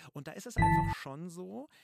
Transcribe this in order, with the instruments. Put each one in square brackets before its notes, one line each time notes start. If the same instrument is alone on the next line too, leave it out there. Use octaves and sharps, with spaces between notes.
[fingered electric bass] G1 E3 [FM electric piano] A5 B6